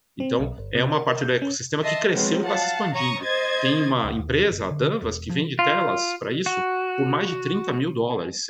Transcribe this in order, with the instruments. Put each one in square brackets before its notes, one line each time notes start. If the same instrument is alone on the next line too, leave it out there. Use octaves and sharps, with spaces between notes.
[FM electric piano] C4
B1
G1
C3
A#4
A#4
G6
C#4
[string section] D#5 E5 A5 C6 D#6
F3 F#3 G#3 B3 C4
F5 F#5 A5
C#5 A#5 C#6 D#6
C5 D#5 G#6 A6
[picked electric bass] C#2
D#2
F#1
D3
E1
F3
[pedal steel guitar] F4
F#4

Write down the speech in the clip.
Então, é uma parte do ecossistema que cresceu e está se expandindo tem uma empresa, a Danvas, que vende telas para isso por mais de 30 mil dólares.